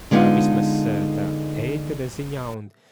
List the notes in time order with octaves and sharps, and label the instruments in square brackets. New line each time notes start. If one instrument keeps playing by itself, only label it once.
[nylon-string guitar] D3 G#3 B3 D#4 F4